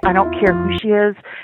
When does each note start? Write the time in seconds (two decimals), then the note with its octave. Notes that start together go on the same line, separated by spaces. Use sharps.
0.03 E2 F4
0.25 E4
0.46 F2 F4